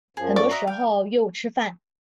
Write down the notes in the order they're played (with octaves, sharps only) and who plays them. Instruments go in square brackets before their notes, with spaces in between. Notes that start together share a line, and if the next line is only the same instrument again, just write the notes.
[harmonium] F#2 F3 [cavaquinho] G#4
[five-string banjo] D5 [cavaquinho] C#6
[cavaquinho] F#4 C#5 D#5 [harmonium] E5 A#5
[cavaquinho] F5 [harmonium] G5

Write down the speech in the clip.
很多时候约我吃饭，